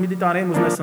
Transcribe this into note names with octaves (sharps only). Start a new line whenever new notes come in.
F3 A#3 D4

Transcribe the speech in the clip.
meditaremos nessa